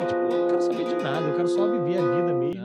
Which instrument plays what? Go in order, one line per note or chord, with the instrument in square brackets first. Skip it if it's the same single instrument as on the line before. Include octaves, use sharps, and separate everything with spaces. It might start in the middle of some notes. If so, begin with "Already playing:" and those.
Already playing: [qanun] F3 G#3 B3 F#4 A#4
F3 G#3 B3
F3 B3 G#4
A#4
F4 G#4
F3 B3 F4 G#4
F3 B3
F3 B3